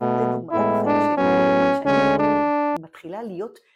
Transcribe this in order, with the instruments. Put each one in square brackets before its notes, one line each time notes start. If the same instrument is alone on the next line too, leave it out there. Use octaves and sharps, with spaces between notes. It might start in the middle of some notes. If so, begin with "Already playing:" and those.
Already playing: [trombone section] B2 A3
A2 G#3 B3 E4
D4
A2 F#3 B3 C#4
D2 D3 G#3 C#4
D4